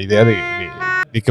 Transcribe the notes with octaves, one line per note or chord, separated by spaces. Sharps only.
F4
F#4